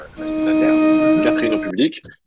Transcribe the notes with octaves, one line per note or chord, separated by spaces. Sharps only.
D#4 D#5